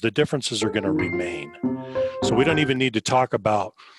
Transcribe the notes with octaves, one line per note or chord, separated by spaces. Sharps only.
A4
D#3
C7
F4
C3
C5
C2
G6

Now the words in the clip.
The differences are going to remain. So we don't even need to talk about